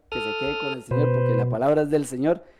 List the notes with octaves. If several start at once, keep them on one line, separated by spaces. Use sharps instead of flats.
A4 D#6 F6
B2 B4 C5